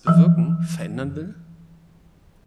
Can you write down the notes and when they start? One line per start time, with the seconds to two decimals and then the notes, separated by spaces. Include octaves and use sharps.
0.07 E3 F3